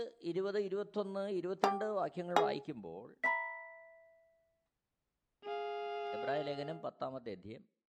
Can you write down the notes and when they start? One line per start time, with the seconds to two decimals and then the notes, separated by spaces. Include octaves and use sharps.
1.64 G4
2.36 G#4
3.24 E5 A#5 B5 B6
5.44 G#4 F5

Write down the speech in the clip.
ഇരുപത് ഇരുപത്തൊന്ന് ഇരുപത്തിരണ്ട് വാക്യങ്ങൾ വായിക്കുമ്പോൾ എബ്രായ ലേഖനം പത്താമത്തെ അധ്യയം